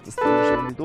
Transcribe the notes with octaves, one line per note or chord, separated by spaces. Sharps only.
D4 A4 B4